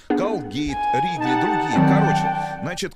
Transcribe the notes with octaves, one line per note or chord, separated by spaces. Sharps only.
B3 D4 G#4
G#5
D#4 G4 F#5 A5
D#3 F#3 C4 D5 G5